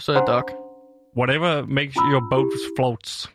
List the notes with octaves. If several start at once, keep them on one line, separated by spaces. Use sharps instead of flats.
C#4 D4 C5 F#5 A#5 C6
C#4 F4 A#5 B5 E6
E4 G4